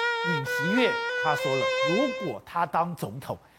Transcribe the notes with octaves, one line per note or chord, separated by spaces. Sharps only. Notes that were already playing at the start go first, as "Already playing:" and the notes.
Already playing: A#4
B4
A#4
B4
C5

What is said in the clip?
尹锡悦，他说了，如果他当总统，